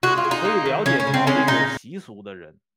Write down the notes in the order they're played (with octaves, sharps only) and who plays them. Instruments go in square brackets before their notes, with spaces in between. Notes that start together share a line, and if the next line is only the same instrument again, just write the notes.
[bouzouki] G#3 F#4
F4
G#3
D#4
A#3
D#3
C#3 C#4
C#4
C#3
C4
G#3 C#4
A#2 D#4